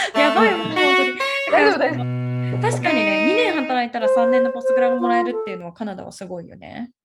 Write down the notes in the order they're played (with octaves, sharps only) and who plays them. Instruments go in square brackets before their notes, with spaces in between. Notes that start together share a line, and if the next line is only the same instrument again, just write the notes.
[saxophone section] A3
A3
F#4
C#5
G2
[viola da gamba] B2
D#4
[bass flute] C5
C5
F4
A4